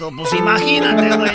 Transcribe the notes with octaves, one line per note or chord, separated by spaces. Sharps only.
B4
F3 A4
D4
G#4
A3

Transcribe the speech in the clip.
pues imagínate, güey.